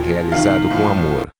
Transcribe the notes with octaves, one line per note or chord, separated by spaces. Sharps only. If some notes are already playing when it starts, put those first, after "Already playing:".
Already playing: A#2 F3 G5
C3 D#3 F5
A2 F3